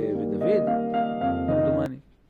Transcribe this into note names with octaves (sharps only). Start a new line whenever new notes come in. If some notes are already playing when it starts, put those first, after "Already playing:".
Already playing: D#3 G3
A#3
A#3 D#5
A#3 F5
A#3 F5
F2 F5
D#3 D#5